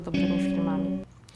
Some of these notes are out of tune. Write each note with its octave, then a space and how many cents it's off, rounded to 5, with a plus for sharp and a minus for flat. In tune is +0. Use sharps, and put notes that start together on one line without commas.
F#3 +45 C#4 +0